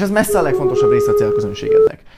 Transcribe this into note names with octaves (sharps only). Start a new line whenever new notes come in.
G#4
F#4
F#4
F#4
G#4
A4